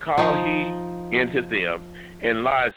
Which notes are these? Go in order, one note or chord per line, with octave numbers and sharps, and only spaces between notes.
F3 D#4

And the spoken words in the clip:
call he into them and lodge